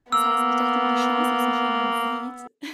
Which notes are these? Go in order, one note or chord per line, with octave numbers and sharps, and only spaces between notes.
A#3 B3 E6